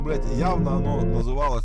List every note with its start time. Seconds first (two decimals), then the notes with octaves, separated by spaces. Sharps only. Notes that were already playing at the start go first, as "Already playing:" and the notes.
Already playing: A#3
0.08 A#1
0.24 A#1
0.38 F3
0.54 A2
0.69 F3
0.84 A2
0.98 F3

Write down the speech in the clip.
блядь, явно оно называлось